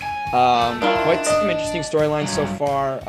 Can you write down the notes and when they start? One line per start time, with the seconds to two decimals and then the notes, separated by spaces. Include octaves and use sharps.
0.02 G#5
0.54 A3
0.82 D#3 D4 E4 F4
1.26 D#5
2.21 G2 F#3